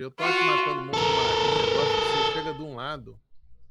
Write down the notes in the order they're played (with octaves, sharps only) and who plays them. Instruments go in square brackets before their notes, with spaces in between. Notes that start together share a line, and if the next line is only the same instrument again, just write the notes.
[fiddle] F4 F#4
[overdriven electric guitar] A4 A#4